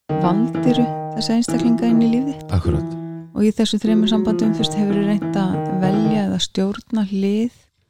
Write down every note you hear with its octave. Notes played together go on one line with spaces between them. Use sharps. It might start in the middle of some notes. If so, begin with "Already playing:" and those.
D#3
E3
E3
D#3
D#3
E3
F3
E3
F3
E3
D#3
F3
E3
F3
F#3
F#3
F3
E3
D#3
E3
E3
D#3
D#3
E3
D#3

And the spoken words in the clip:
valdiru þessa einstaklinga inn í lífið akkurat, og í þessu þreymur sambandum þú veist hefur reynt að velja eða stjórna hlið